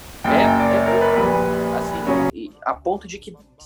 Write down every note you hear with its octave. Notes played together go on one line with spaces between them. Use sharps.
F#1 F#2 C#3 G5
A#5
G5
D5
C#5
A#4
B4
A#1 A#2 G3 B4
C#3 F#3 C#4